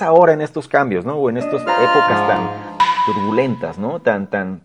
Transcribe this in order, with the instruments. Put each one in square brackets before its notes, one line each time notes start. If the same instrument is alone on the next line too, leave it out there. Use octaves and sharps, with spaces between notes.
[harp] D4 D#5
[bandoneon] F4 F6 [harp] B4 C5 A#5
[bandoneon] G#2 F3
[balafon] B5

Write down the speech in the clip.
ahora en estos cambios, ¿no? O en estas épocas tan turbulentas, ¿no? Tan, tan,